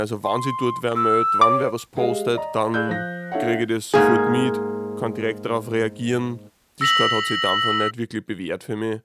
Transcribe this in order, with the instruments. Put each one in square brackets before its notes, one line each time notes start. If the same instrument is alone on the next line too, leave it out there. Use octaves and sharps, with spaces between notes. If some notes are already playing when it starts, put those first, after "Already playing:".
[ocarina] C6
E6
[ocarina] C#5 [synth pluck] D6
[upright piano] G3 G#3 G4 G#4 D#5 F5
D5 D#5 A#5
G#4 D5 F5 E6 F#6 G6
F3 A#6
D4 E4 A4 C#5 F5 F#5
[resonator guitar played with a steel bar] G#2 D#3 A#3 G#4
[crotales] E6 A#6 B6 F7 F#7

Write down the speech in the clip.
Also wenn sich dort wer meldet, wann wer was postet, dann kriege ich das sofort mit, kann direkt darauf reagieren. Discord hat sich einfach nicht wirklich bewährt für mich.